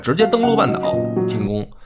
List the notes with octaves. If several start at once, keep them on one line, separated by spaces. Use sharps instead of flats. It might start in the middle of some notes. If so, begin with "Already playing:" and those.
F#3 F5
C#3 F#5
F#3 D#5
D#5
A#2
F#3